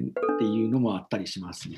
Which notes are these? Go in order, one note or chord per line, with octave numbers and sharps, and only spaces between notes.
B4
A4
D4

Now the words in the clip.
っていうのもあったりしますね。